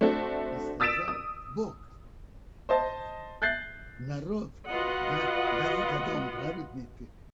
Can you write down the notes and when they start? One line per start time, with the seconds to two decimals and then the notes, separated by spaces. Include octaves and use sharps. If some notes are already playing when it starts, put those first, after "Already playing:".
0.01 A3 C4 D4 F#4 A4
0.80 D#6 E6 A6 B6 D7 E7
1.08 D#6
2.69 C5 D#5 A5
3.42 F#6 G6 A6 C7
4.69 F4 F#4 B4 D#5 F#5